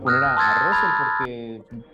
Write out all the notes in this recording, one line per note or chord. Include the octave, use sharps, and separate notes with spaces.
D#6 F6 F#6 A#6
A5 C6 E6 G#6 A6
A6
B5 G#6